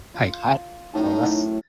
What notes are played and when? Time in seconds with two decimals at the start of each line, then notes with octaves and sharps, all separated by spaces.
0.14 F4
0.94 F#2 A2 D#4 A5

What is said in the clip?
はい。はい、思います。